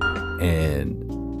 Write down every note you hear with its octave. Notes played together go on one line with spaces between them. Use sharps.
F6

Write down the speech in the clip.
And